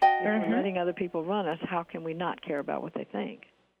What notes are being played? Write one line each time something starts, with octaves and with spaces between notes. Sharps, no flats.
F#4 D#5 G5 A5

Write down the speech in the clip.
if Mhm. we're letting other people run us, how can we not care about what they think?